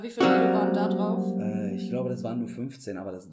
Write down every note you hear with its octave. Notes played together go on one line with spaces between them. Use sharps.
F#3 G3 A#3 C4 C#4 F#4